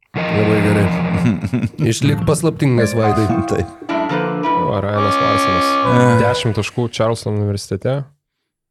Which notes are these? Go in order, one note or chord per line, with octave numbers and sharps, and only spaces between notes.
E2 F3 A#4 D#5
C2 F2 A2 F3 G3
C#3 E3
G#3 C5 D5 G#6 A6 D7
E5 F#5 C6 D#6
A#1 E4 F5 G5 C#6
F#2 A2 G#3 D4 E4
D3 F3 A#3 A4 B4 C5
G#2 E4 B4
C#4 D6
B4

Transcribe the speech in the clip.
Labai gerai. Išlik paslaptingas, Vaidai. Taip. Va, Ryanas Larsonas. E. 10 taškų Čarlstono universitete.